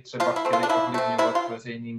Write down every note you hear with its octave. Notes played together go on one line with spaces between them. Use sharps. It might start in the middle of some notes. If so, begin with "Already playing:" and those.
F3 F4
E4
A3 C4
F4
D4
F3 E4
A3 C4
C3 E4
F4